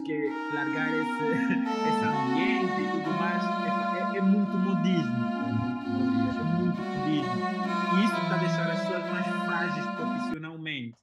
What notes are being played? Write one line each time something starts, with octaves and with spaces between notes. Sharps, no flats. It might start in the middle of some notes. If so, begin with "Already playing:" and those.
Already playing: C#4 D#4
A#4
B3 C#4
A#3 C4
G#3 A#3 A4
A#3 C4 F#4
G3 A3
F#3 G#3 F4
G3 A3
G3 A3
G#3 A#3 F4
G#3 A#3 F4
B3 C#4
A#3 C4 F4
G#3 A#3
G3 A3 F#4
F#3 G#3 F#4
F4
E3 F#3 E4
F3 G3
F#3 G#3 F4
G3 A3
A3 B3 F4